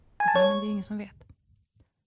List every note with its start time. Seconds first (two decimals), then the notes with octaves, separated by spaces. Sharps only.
0.20 G#5
0.28 A5
0.35 C#5